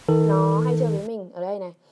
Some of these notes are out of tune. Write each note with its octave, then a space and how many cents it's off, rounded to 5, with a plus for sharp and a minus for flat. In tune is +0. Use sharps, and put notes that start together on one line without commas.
D#3 +40 A4 +25